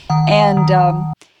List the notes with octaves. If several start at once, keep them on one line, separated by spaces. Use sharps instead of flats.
D#3 F#5
D#3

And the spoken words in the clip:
And um,